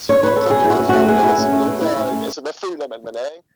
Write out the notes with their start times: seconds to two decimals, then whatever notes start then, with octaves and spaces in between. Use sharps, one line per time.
0.09 C#5
0.23 B4
0.36 A4
0.50 B2 G#4
0.64 E4
0.70 F#4
0.79 C#4
0.89 F#4
0.94 A3
1.08 B2 G#4
1.23 E4
1.38 C#4
1.52 A3
1.67 B2
1.82 E4
1.96 C#4
2.11 A3